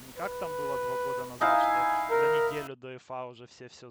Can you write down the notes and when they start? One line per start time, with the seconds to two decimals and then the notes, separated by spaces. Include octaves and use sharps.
0.18 B4
1.41 D#4 E4 F5 G#5
2.10 A#4